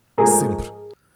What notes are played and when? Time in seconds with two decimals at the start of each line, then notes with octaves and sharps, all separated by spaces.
0.18 G#2 F3 A3 G#4 A#4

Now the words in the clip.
Sempre.